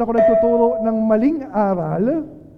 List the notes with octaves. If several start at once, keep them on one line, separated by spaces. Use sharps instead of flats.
E5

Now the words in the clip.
ako nagtuturo ng maling aral,